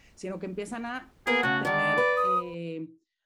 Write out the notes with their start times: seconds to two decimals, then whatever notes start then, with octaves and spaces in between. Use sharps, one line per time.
1.27 A#3 B3 G#4 A#4
1.43 C#3 A3 F#4
1.65 D3 D#3 D5
1.98 B4
2.17 D#6